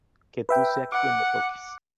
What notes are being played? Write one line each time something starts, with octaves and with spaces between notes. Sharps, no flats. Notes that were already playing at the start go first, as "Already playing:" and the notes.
B4 E5 G5
F#5 D6